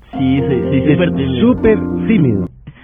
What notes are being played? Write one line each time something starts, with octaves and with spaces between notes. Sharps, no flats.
F2 F5
F3 A#4
G4
F2 C5
F3
F2
F2
D4
F2 F4
F3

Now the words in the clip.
Sí, soy, soy súper tímido. Súper tímido.